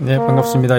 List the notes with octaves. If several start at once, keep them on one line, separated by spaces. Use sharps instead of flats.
A#3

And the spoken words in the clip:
네, 반갑습니다.